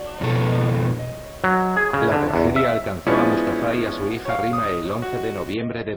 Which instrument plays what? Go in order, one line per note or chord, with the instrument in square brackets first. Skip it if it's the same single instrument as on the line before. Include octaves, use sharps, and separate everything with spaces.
[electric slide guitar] F2 B2 A4
[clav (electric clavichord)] F#3
G#4
C#3
D3
E2
E5
[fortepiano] F3 G#3 B3 C#4 D4 E4
C#5 F5
D#6
F#4